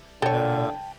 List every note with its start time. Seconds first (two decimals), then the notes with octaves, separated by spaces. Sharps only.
0.22 B2 D3 A4 C#5 G5 A5